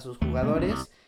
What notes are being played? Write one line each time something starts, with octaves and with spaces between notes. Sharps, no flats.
D#2 A3
B2 G#3 A3 B3
F#1 B1 C4 D4
C2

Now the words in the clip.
sus jugadores?